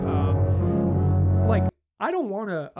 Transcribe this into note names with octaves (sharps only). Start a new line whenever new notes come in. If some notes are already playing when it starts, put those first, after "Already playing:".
Already playing: G#1 F#2 C#3
F#1 F#2 C#3 F3 G#3
D3 F#3
F#3 A3